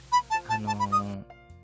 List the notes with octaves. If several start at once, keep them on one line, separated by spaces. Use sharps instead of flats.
B5
A5
A5
A5
B5
D#6